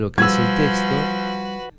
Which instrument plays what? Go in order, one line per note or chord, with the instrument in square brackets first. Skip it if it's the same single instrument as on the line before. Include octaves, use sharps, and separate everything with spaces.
[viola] F3 [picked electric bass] G3 [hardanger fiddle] F#4 B4 [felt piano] E6 G#6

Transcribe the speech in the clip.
lo que dice el texto.